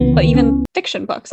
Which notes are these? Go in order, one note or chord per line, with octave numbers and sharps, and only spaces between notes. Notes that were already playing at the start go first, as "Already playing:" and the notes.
Already playing: C#2 C#3 E3 B3
D#3
C#4